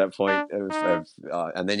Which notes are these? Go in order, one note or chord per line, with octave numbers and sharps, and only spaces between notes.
D4
D#4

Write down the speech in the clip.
that point of, of uh, and then